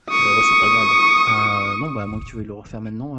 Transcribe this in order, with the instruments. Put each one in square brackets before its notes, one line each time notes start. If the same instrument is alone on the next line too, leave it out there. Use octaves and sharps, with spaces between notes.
[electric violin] C#6 D#6